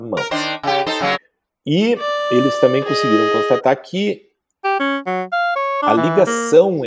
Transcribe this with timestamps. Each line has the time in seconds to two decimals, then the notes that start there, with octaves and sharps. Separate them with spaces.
0.17 A#4
0.31 D#3 D4 C5
0.63 C#3 G4
0.86 D#4 A4 C5
1.01 C#3 F#3 A#3
1.98 D5
2.84 G#4 D#5
4.64 G4
4.79 C#4
5.06 F#3
5.32 F5
5.56 C#5
5.82 D4
5.97 E3
6.27 A#3